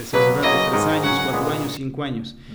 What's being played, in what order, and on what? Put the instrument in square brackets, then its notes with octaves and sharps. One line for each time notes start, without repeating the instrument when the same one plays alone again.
[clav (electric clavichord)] B2 F#3 A#3 [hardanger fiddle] B4
[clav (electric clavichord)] C#3 F#3 A#3 E4 [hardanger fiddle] D#5
[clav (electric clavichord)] G#2 D#3 G#3 D#4 A#4
[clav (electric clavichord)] C#3 F#3 C#4 [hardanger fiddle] F#5
[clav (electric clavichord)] A#2 G#3 B3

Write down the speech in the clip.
decía hace rato, tres años, cuatro años, cinco años.